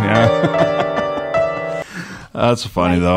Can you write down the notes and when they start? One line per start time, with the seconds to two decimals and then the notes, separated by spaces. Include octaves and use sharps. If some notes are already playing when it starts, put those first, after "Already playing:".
Already playing: E2 D3 G4 A#4
0.15 D5
0.20 C#5
0.54 E5
0.58 D5
0.97 D5
1.34 E5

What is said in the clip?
Yeah. That's funny though.